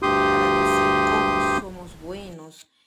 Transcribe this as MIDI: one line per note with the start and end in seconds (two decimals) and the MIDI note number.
0.03 1.58 38
0.03 1.58 43
0.03 1.58 67
0.03 1.58 84
0.03 1.58 87
0.03 1.58 91